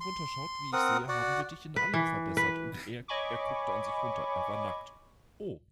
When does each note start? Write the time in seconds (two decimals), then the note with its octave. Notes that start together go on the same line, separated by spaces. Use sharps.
0.01 C6
0.73 C4 A#4 F#5 D#6
1.09 F#4 D5 F#5
1.76 B4
1.94 E3
2.37 B4
3.08 C#5 D#5 G#5 B5 C#6 D6